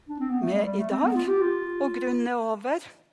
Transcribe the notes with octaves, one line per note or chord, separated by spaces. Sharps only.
D4
C4
B3
A3
G3
G3
A3
C4
B3
F4
G4
F4